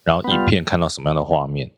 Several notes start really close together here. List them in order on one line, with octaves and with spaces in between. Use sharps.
B3 G3 F4